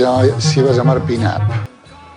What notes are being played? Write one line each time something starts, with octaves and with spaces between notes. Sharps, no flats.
G#2
A#2
D#3
C#3
A#2
D#3
F#2
G#2
G#2
A#2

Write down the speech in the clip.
iba a llamar Pin Up.